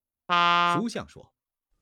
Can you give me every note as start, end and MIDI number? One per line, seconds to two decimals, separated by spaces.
0.30 0.77 53